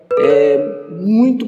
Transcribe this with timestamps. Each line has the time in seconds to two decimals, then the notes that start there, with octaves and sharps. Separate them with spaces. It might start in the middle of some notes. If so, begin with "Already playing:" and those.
0.11 B4
0.17 A4
0.24 A#4
0.30 C#5